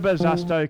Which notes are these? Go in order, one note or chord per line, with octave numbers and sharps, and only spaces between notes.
F3